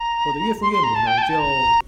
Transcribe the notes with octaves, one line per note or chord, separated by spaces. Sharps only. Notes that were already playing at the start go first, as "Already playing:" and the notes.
Already playing: A#5
C6
C6
A#5
A5
G5
A5
G5
A5
A#5